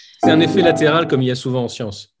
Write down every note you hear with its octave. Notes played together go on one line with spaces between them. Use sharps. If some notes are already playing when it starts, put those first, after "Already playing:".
A2 E3 G#3 C4 D#4 F5 G5
E5 F#5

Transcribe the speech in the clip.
C'est un effet latéral comme il y a souvent en science.